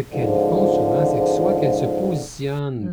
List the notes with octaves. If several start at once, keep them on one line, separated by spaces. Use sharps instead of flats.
C#2 G#2 D3 F3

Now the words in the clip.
qu'elles font souvent, c'est que soit qu'elles se positionnent